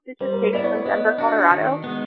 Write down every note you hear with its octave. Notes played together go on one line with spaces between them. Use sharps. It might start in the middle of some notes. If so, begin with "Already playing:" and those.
G3 C5
A#4
B4
B3 E4 D5
C#5
B3 D#5
D4 F#4
D#3
G#3 B3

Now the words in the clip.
This is Katie from Denver, Colorado,